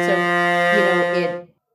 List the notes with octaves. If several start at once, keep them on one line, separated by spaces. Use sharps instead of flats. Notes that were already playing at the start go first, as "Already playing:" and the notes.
Already playing: F3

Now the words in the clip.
So you know it